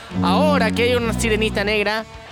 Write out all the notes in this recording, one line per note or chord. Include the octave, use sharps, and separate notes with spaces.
F#2
B1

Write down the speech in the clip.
Ahora que hay una sirenita negra,